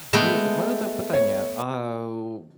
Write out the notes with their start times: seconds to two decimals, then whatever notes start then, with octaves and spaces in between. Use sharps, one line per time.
0.13 G#3 A3 B3 G5
1.13 C#5